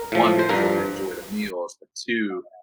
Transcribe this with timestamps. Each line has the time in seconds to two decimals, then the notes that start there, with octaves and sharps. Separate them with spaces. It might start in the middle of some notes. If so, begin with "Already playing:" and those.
Already playing: A#4
0.12 A2 F3
0.39 C5
0.49 G2 F3 A#4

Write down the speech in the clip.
One, because you're going to enjoy the meals, but two,